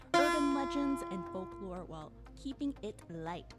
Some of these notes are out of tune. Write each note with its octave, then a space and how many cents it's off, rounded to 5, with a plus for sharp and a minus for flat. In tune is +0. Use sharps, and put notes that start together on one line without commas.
F4 -40